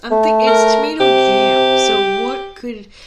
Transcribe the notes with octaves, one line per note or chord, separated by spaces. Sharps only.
A3
A#4
C3 G4